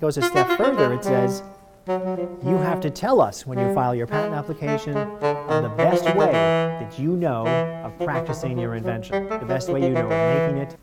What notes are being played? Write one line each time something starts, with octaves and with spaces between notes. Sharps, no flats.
F4
F#4
F4
C4
G#3
G3
F#3
F#3
F3
F#3
G3
G#3
A3
G#3
D3
D#3
E3
F3
E3
D#3
E3
E3
F3
E3
D#3
E3
F3
F#3
G3
A3
F#3
F3
F3
E3
E3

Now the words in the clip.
goes a step further. It says you have to tell us when you file your patent application of the best way that you know of practicing your invention, the best way you know of making it